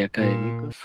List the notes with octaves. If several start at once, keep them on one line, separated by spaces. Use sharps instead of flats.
A#2